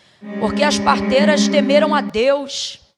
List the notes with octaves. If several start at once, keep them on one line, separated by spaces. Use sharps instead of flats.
G3 G#3 C#4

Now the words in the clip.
porque as parteiras temeram a Deus.